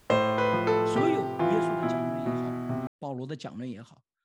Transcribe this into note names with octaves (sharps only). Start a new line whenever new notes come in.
A2 C5
B4
F3
A4
C3 G4
E3 F4
B2 E4
B2
C3